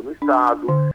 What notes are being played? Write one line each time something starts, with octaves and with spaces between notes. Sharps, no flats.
D4
D3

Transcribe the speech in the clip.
no Estado.